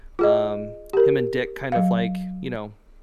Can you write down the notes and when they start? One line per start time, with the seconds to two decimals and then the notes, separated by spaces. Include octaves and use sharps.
0.19 F4 G#4 D#5
0.93 G4 A#4
1.72 F#3 F5